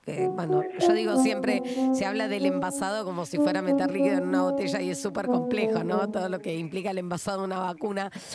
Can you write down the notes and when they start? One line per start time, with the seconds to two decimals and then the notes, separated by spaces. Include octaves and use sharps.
0.18 F#4
0.49 F#4
0.82 F4
1.13 C4
1.45 B3
1.76 C4
2.41 C#4
3.36 D4
3.68 C#4
3.99 C#4
4.31 C#4
5.26 B3
5.59 A3
5.90 G#3